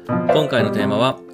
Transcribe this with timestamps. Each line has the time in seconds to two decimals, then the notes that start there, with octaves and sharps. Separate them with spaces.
0.09 B2 F3
0.29 B4 C5 D5 E5 F5
0.58 B2 G3
0.79 C3